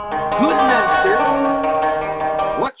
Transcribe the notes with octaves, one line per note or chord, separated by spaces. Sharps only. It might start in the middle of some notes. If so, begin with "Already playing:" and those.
Already playing: G#3
D#3
G#3
D#3 G#4
G4
D#3 F#4
D#3
F#4
D#3
D4
C#4
D#3
D#3
D#3
G3
D#3
G3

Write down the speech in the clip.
Good master, what